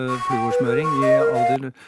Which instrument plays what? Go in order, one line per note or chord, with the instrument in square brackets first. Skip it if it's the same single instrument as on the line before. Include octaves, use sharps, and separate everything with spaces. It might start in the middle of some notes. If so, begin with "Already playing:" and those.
[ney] C#6
G5
B4
A#4
C#6
D#5
A#4
F5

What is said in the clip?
fluorsmøring i alder,